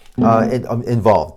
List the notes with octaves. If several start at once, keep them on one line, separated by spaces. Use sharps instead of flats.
B2 A3 A#3